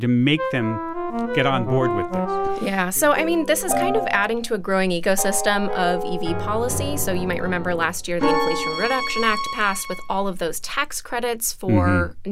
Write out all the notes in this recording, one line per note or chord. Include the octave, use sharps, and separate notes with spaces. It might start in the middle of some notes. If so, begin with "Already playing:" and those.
C5
E4
F4
A#3
B4
F#3
C3
F4
F#3
G4
C#3
G3 B4 C5
C3 B3 D5 F5 G5 D#6
C5
G#4 C5 D5 D#5 G5 A#5
G#4 A4 B4 C5 F#5 G#5
A#1 G2 G#5 D#6 F6 C#7
G1 F#2
A#3 C4
A4 A#4
C#4 D4 A#4 C#6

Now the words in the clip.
to make them get on board with this? Yeah. So, I mean, this is kind of adding to a growing ecosystem of EV policy. So, you might remember last year the Inflation Reduction Act passed with all of those tax credits for mm-hmm.